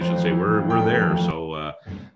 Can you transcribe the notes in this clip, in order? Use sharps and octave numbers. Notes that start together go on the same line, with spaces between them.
F2 C5
E3
F2
A3 G5
F2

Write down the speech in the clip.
should say. We're we're there. So uh,